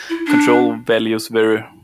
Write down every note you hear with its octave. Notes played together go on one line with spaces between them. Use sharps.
E4
D4